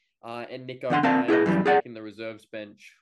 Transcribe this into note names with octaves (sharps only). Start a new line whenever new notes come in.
E2 D3 F#5 C6
C4 A#4 F5 A5
E4 G#4 B4 D#5
F#2 E3 G3
G#4 D5 F#5